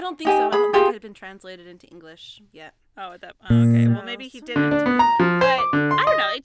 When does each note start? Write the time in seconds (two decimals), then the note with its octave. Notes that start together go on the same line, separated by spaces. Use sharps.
0.25 D#4 G4 G#5
0.52 G#4 B5
0.73 F4 G4 G#4
3.50 A#2
4.56 D3
4.71 D4
4.86 B3
4.99 A#5
5.20 F3
5.41 C5
5.58 D6
5.73 D3
5.91 C6
6.07 D#5